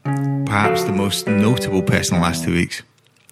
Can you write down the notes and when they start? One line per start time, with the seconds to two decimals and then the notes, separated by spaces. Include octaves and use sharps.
0.05 C#3 C#4
0.64 F3 F#4 A4 F5
1.27 G3 B4
2.13 E2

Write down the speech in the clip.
perhaps the most notable person in the last two weeks,